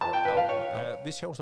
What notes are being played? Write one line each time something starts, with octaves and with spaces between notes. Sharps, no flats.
A5
G5
B4
F5
C#5